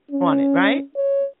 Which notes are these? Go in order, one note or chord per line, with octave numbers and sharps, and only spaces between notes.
C#4
C#5